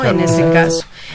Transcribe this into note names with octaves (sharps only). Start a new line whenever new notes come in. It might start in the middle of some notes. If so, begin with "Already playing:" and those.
E3